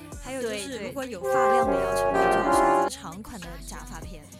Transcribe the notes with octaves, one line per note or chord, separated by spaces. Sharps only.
G4 C5
F#2 C#4
A#1 F#2 F3 G4
C#4 D4 E4 F4 G4